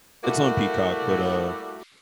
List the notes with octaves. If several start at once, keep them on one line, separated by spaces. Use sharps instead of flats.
G3 A3 A#3 E4 F#4 D5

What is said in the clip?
It's on Peacock, but uh,